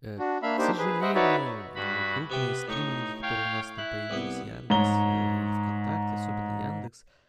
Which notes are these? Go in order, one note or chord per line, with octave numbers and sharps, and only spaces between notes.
D4 F#4
A#3 D4 E5 F5 B5
A#3 D4 D#4 G4 C5
G#4 B4
C5 D#5 E5 F#5
D#4 F#4 B4 C#5 D5 E5
G2 F#4 B5
C3 B3 E5 G5
A2 D#4 C#6
C#5 F5 G5
E4 F#6
C2 B3
G#2 C#5 A#5 G7